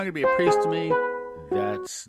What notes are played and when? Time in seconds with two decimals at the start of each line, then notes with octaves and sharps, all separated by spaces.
0.24 C5
0.47 G#4
0.90 B4
1.52 F#4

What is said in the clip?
going to be a priest to me, that's